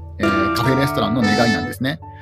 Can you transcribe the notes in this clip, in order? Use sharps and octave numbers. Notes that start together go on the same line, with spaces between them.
F3 G3 C4 E4 D6 F6
D3 E5 F#5 A#5
B3 A4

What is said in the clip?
えー、カフェレストランの願いなんですね。